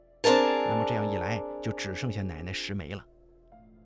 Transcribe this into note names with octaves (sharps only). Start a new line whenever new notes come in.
C4 D4 G#4 A#4 A5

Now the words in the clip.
那么这样一来，就只剩下奶奶石梅了。